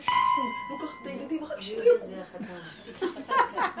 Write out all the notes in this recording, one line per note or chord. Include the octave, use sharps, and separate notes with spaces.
B5 C6